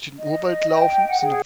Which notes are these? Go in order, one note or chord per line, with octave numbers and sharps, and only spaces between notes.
D#5
G5
F#5
G#4